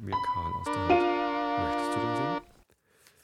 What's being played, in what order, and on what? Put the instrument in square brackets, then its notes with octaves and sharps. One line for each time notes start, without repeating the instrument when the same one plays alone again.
[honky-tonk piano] B5
[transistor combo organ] D4 A#4
[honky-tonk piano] F4 F5 D#7